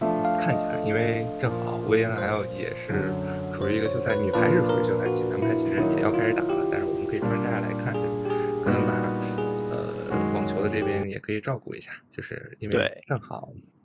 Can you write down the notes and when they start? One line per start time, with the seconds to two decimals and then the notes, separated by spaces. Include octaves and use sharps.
0.01 F3 A3 D4 F4 E5
0.25 F5
0.50 D#5
0.73 A4
1.46 A#2 F3 A#3
2.18 C5
2.90 F#2 D3 F#3
3.62 C5
3.86 C#5
4.10 B4
4.34 A#2 F3 A#3 D4 F4 B4
4.69 A#4
5.06 F#4
5.42 E4
5.77 D#3 F#3 A#3 D#4 E4
6.14 F4
6.50 G4
7.22 A#2 G3 A#3 D4
7.94 G#4
8.25 G4
8.30 G#4
8.66 A#2 G3 B3 D#4 F#4
9.38 G#4
10.10 F#2 D#3 G#3 C#4 F#4
10.82 G4